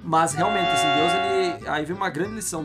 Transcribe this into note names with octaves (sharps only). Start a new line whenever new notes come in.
C#4 F#4 F5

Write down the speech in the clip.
Mas realmente, assim, Deus, ele. Aí vem uma grande lição.